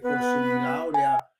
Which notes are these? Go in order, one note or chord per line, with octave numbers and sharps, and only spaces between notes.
B3 B4
G#5